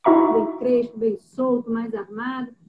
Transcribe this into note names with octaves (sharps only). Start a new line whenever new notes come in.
D#4 E4 F#4 E5 A#5 C#6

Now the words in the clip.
bem crespo, bem solto, mais armado.